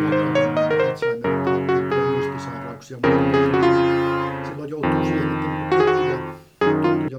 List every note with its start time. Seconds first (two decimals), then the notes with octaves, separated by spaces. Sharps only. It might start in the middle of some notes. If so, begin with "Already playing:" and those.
Already playing: G#2 D#3
0.12 C5
0.35 C#5
0.57 D#5
0.71 A#4
0.80 C5
1.02 A#4
1.24 F#2 C#3 A#4
1.47 F#4
1.69 F#4
1.91 G#4
3.03 F2 C#3 A#4
3.34 G#4
3.54 F#4
3.63 F4
4.83 F2 D#3
5.72 F#4
5.80 G#4
5.87 F#4
6.61 F#2 G#4
6.66 D#3
6.84 F4